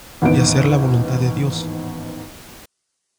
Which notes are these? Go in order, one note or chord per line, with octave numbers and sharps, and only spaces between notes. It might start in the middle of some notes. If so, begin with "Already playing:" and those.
A1 D#2 G#2 B3 D7